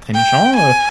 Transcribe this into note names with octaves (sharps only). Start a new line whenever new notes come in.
G5
G#5